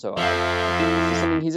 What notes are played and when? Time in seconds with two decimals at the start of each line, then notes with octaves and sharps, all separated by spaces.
0.17 F2 F3 A4 E5 F5
0.80 E4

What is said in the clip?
so I, I think this is something he's